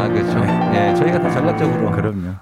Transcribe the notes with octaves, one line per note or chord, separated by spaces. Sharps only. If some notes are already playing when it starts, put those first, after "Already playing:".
Already playing: A#1 A#2
F3
A#1
A#1 A5
A#2 G5
F5
F3 G5
A#1
A1
A2
E3
A1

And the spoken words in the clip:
아 그렇죠. 네. 예, 저희가 다 전략적으로 그럼요.